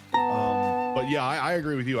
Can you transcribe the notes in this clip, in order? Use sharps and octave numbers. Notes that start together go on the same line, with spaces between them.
B3 A5 A#5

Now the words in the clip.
Um, but yeah, I, I agree with you.